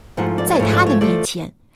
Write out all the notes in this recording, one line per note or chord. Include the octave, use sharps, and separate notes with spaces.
G#2 F3 A3 F#5
D5
C#5
G#2 F3 A3 C#5
D5
C#5
F3 A3 D5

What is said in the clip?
在他的面前，